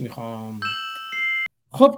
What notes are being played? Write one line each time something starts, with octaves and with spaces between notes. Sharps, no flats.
E6 G6 E7 F#7
C7